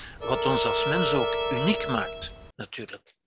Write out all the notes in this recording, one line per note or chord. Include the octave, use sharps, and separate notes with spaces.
A4 A#4 D5 E5